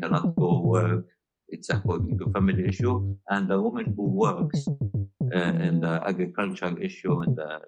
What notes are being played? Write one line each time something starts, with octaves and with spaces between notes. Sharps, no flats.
D3
E3
C#3
B2
A2
G2
F#2
E2
F#2
F#2
E2
F#2
F#2
G2
G2
B2
C#3
D3
C#3
C#3
G2
G2
B2
E3
C#3
B2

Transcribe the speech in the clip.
cannot go work. It's according to family issue. And the woman who works uh, in the agricultural issue in the